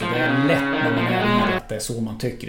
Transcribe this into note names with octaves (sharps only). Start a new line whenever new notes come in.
F3
D#3
C#3
C#3
D#3
C#3
F3
F#3
G#3
F3
F#3